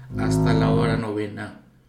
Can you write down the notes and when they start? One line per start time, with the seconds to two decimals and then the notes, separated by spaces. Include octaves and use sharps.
0.13 G#1